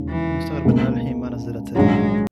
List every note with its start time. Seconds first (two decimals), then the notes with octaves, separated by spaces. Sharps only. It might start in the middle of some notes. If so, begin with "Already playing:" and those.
Already playing: E1 D#2 C#3
0.09 E3
0.65 C#2 B2 A#3
1.75 A#1 G#2 D#3 F#3 G#3 C#4